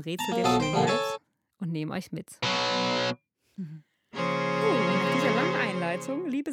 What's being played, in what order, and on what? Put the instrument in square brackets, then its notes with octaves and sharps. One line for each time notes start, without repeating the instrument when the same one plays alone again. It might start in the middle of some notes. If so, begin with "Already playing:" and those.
[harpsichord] A5 A#5
A#3
B1 F3 F#3 A4 A5 D#6
C5 G5
A#2 D3 F3 G3
A4 C#5 G#5 A5
[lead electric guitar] B2 F#3
[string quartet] C#3 F3 A#3 G#4 C5 C#5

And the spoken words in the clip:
Rätsel der Schönheit und nehmen euch mit. Mhm. Puh, nach dieser langen Einleitung, liebe